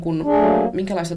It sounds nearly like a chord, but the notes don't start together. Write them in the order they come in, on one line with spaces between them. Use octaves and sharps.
D4 G#4 A3 F#3 A#3